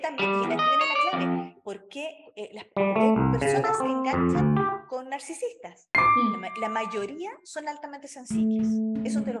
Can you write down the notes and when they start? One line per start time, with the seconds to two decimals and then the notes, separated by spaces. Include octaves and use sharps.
0.19 G3
0.44 E2
0.59 D#5
0.81 C#5
0.95 D5
1.13 F2
2.77 G3
2.96 A3
3.16 C2
3.41 C#3
3.64 A4
3.80 C4
4.13 F2
4.35 D2
4.56 G4
5.95 D6 C7
8.31 A3
8.59 A3
8.96 C#4
9.18 C#4